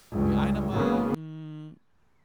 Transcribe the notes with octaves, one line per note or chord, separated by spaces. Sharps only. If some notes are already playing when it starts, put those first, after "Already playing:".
C#2 G2
G#1 C#3 A#3 B3